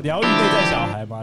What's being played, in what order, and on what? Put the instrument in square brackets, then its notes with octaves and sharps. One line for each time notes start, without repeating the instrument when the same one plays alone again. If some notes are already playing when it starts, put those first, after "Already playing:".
[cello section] D3 E3 G#3 [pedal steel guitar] F3 D4 [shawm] E4 [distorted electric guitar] G4